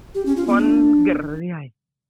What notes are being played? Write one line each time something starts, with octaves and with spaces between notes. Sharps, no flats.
G4
C#4
F4
B3
D4